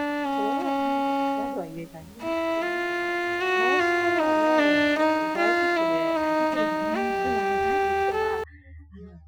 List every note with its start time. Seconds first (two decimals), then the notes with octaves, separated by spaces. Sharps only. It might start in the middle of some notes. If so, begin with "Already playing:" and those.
Already playing: D4
0.25 C#4
0.65 C#4
2.22 E4
2.62 F4
3.41 F#4
3.80 F4
4.19 D#4
4.59 D4
4.99 D#4
5.37 F4
5.77 E4
6.16 D#4
6.56 D#4
6.95 G4
8.13 A4